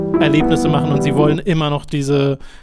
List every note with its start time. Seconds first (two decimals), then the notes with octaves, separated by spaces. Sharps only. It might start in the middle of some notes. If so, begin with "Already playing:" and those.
Already playing: E3 G3
0.14 E4
0.40 B3
0.67 E3
0.93 G3
1.19 E4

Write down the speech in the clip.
Erlebnisse machen und sie wollen immer noch diese,